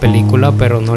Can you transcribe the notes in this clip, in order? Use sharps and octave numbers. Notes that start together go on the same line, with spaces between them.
G#2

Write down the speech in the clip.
película, pero no